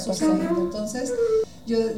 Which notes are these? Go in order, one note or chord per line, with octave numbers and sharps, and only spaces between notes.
D#4
E4
F4
B4
A#4
A4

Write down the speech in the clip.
persona. Entonces, yo,